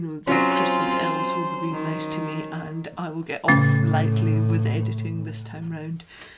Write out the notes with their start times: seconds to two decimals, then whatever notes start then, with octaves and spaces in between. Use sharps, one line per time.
0.27 F#3 C4 C#4 F4 C5
1.72 D#3
3.48 A2 C#3 A3 C#4